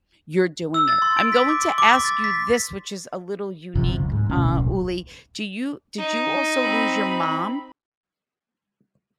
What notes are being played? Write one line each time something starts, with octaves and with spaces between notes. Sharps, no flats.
E6
A6
C6
D7
B6
D6
C6
D6
B6
A6
B6
F#1 F#2 C3 F3
C#2
G#2
D2 B2 C#4
D1 B1
D#4
C4 B5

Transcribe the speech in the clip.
you're doing it. I'm going to ask you this, which is a little unique, uh, Uli. Do you did you also lose your mom?